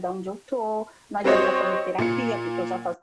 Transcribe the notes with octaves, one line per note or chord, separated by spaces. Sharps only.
G3 C4 F#4 C5 C#5 D#5
A#2 C#7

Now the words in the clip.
da onde eu tô, não adianta fazer terapia, porque eu já faço